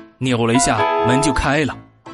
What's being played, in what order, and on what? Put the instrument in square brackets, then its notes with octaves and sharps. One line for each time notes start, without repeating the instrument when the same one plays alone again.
[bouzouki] B4 [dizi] F5
[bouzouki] B3 E4 G#4 [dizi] A5